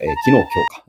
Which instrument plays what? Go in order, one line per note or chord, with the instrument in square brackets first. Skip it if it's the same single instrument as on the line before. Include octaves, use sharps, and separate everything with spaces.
[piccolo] A5
A#5
A5
A#5